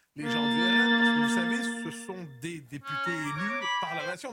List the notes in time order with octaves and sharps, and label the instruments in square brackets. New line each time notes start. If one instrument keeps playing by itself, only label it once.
[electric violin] A#3 A6
[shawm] C#4
A#5
D6
C#5
D6
B5
G5
C5